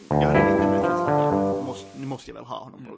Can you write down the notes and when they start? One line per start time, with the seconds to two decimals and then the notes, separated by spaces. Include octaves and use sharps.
0.11 D2
0.35 G2 E4
0.59 G2
0.83 F3
1.07 D3
1.32 G2